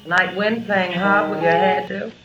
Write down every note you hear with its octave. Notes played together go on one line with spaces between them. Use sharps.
D#3
G#4